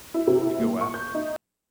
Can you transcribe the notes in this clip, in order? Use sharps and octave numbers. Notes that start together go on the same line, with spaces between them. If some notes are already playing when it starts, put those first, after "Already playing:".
E4
C3
E4
A#2
C#6
G6
D#4